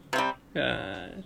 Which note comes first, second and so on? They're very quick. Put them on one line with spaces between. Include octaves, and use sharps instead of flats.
C3 C4 G3